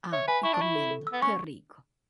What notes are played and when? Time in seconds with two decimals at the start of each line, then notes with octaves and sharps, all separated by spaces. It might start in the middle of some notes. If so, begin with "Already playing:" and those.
0.12 C#5 E5
0.28 B4 G#5
0.43 E4 C#6
0.53 D4
0.59 E4 C#6
0.75 A4
0.91 A4
1.07 E6
1.13 B3
1.22 C#4 C#6